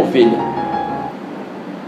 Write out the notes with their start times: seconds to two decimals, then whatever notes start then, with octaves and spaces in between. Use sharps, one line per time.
0.21 C#3 G#5
0.39 D#2 A#5
0.56 E3 G#5
0.73 D#2 G#5
0.89 C#3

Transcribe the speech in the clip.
ovelha,